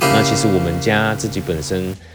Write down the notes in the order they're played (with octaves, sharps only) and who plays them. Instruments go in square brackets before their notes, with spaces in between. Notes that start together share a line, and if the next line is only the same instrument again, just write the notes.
[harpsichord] C#3 A#3 E4 G4 D#6